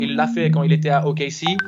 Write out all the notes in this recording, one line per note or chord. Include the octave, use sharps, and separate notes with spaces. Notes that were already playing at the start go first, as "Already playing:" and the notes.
Already playing: A#3
D#3
E3
D#3